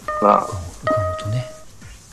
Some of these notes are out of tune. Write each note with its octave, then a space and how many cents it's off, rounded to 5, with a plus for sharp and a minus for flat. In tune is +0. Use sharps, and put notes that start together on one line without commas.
D#5 -40
D#5 +10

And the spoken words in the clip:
まあ、岡本ね。